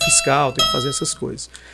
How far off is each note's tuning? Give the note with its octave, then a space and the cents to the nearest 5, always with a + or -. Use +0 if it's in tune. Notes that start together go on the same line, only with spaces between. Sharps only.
E5 +25
E5 -35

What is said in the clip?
fiscal, ter que fazer essas coisas.